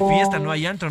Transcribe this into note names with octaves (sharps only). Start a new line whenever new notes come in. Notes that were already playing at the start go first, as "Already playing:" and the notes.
Already playing: G3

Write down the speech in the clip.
fiesta, no hay antro,